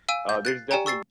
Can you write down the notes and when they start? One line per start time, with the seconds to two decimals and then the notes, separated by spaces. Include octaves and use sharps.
0.09 F5 G#5 E6 D#7
0.29 G6
0.45 F#6 A6 C7
0.71 G4 D5 G5 G#5 A#5
0.86 C#6 E6 A6 C7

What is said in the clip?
Uh, there's definitely